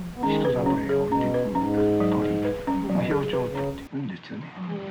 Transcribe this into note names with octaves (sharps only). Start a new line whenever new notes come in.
B3
D#3 G#3 C#4
B4
C#3 F#3
C#4
B2
C#3
G#4
B2 C#4
B4
B2
G#2 C#4
G#4
F#3
G#4
B4
C#4
B2 F#3
G#4
B4
C#3
C#4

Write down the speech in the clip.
人里へ降りてくる鳥、まあ、氷鳥って言うんですよね。